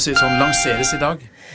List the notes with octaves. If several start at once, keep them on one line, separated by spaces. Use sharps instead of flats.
F5 G5 F6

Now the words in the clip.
si det sånn, lanseres i dag?